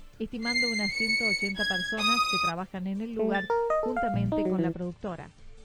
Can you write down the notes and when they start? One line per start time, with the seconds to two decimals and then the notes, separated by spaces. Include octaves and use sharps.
0.45 C7
0.93 C#7
1.58 G#6
1.99 D#6
3.19 A3
3.35 A6
3.50 A#4
3.70 D#5
3.83 A4
3.97 F5
4.14 A#1
4.32 D#4
4.45 F#3
4.59 E3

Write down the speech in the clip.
estimando unas 180 personas que trabajan en el lugar juntamente con la productora